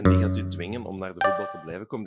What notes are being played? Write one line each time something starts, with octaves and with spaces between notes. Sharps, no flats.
F#2
D5 G5